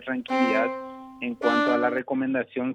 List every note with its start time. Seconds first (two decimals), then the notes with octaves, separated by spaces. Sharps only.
0.30 C4
1.43 D4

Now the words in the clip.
tranquilidad en cuanto a la recomendación